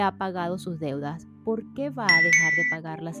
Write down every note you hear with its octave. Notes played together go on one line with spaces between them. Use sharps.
B6
C#7